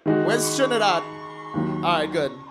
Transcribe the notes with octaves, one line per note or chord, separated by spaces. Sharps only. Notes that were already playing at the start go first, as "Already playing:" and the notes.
D#3 G#3 D#4 F#4
D#2 D#3 F#3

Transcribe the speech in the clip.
Where's Trinidad? All right, good.